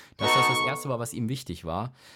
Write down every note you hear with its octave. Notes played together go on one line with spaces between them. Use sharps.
B3 D#4 F#4 A4 C#6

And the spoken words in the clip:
dass das das erste war, was ihm wichtig war.